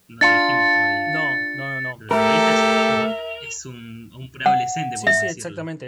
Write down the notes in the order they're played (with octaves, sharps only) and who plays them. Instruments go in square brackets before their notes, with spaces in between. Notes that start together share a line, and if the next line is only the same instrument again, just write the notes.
[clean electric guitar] D4 F4 [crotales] A6 C#7
[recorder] A3 [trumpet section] G4 A4 [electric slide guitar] A#4 [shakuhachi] E5
[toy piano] F#5
E5